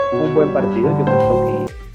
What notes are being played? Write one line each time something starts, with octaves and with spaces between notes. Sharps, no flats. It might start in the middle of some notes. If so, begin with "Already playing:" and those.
Already playing: C#5
B2
G3
G2
D3 G3
A2 C5
F#3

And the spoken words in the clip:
un buen partido. Yo creo que,